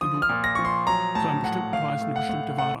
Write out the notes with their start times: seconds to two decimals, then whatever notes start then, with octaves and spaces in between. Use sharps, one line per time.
0.01 F3 D#6
0.22 F6
0.29 A#2
0.44 A#6
0.55 F3 C#6
0.65 C6
0.87 F#3 A#5
1.15 A2 A5
1.44 A2 F#5
1.73 A2 F5
2.01 A3
2.16 F#5
2.29 A2
2.58 A3 F#5